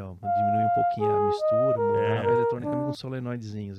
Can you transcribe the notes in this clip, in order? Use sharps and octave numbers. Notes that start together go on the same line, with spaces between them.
F5
G#4
D#5
A#4
A#4
D4